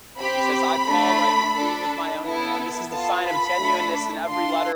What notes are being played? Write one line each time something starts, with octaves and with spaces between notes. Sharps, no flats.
C4 G4 B5
A3 D4 A4
D4 A4
B3 E4 A4
B3 F4 A4 A5
B5
A3 D4 A4
D4 F4 A4 C6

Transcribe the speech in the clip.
He says, I, Paul, write this greeting with my own hand. This is the sign of genuineness in every letter